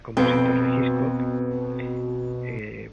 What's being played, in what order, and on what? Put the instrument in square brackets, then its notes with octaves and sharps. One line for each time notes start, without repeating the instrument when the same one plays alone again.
[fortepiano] F2 B3 [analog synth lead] B2 [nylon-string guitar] C4